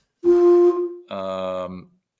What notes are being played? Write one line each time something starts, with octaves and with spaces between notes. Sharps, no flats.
F4